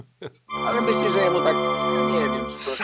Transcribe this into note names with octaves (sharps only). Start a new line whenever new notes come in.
D2 C6 D6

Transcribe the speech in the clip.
Ale myślę, że jemu tak, no ja nie wiem, czy to...